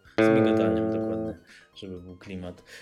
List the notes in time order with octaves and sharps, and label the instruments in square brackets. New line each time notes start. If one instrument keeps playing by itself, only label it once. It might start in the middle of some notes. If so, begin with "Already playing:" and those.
[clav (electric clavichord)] A2